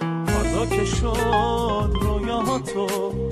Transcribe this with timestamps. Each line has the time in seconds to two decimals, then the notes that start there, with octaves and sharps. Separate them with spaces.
0.01 E3
0.28 G#3
0.44 E4
0.71 G4
1.19 A4
1.33 G#5
1.69 C5
1.95 C6
2.23 A#3
2.40 F#4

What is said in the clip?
فردا که شد رویاهاتو